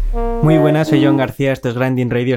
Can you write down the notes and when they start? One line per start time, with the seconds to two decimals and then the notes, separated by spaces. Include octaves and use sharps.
0.14 A#3
0.47 F#4 D#5
0.85 A2 D#4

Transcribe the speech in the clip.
Muy buenas, soy John García, esto es Grinding Radio.